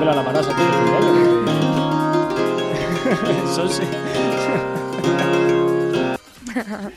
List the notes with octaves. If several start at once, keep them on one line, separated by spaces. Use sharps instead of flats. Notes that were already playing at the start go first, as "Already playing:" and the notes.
Already playing: C#3 G3 A#3
C#5
G4
G#4
A#4
C#3 F3 A#3 C5
G#4
F4
D#4
D#4
D#3 A#3 C#4
C4
C#4
D#4
F4
G4
C3 F3 G#3 G#4
C#5
D#5
C#5
D#5
C#3 F3 A#3 D#5
C#5
C#5
D#5
C3 G3 A#3 D#5
A#4
C5
C5
C#3 F3 G#3 A#4
C#5
C5
C#5
C3 G3 A#3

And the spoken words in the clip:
que, la lavarás antes de fin de año porque... Son... se- ya